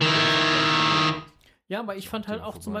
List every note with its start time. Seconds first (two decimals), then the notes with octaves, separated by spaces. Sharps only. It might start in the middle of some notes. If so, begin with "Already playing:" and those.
0.02 D#3 E4